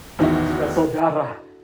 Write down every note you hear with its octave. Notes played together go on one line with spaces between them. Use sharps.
A1 E2 D#3 D#4 F#4 E5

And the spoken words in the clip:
jika saudara